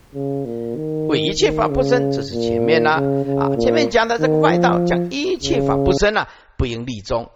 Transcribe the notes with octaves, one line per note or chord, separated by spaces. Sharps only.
C#3
A#2
D#3
D#3
C#3
A#2
C#3
C#3
A#2
D#3
F3
C#3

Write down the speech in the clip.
为一切法不生，这是前面呢啊，前面讲的这个外道讲一切法不生啊，不应立中。